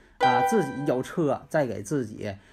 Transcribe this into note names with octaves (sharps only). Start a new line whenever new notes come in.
B4 G5